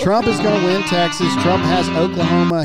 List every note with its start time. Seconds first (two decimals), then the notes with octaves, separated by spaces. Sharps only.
0.22 G#3 G4
0.30 D3
0.39 F3 G4
0.46 D#3 D4
0.55 D#4
0.70 F4
0.79 D#4
0.88 D4
1.21 C3 G3
1.37 G2 G#3
1.48 G3
1.54 F2
1.60 F3
1.71 G3
2.19 F2 F3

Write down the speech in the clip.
Trump is going to win Texas. Trump has Oklahoma.